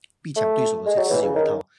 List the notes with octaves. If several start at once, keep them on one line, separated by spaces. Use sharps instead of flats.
A3
G#3
F#3
E3
C#3
D#3